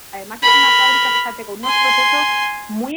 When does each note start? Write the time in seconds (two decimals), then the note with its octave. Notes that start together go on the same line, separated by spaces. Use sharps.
0.43 A#4 B5
1.63 G#5 C6